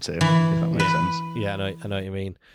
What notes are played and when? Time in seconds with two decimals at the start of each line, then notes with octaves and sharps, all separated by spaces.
0.21 E3
0.80 B4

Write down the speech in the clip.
to, if that makes yeah. sense. Yeah, I know, I know what you mean.